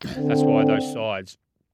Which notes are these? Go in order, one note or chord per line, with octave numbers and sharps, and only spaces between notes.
D3 C4